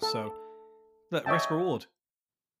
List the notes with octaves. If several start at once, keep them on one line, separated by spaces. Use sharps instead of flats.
A4
C#5 D#5 E5 G5 A5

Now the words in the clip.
So, look, risk reward.